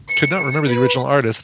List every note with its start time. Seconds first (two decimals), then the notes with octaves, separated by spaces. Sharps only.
0.10 C#7
0.67 B4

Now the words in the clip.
Could not remember the original artist.